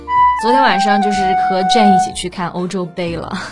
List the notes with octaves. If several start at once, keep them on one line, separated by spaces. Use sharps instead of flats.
B5
A5
G5
G5
F#5